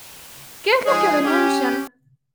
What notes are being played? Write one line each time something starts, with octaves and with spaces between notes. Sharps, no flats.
F3 G#3 D#4 G#4
C#4 G4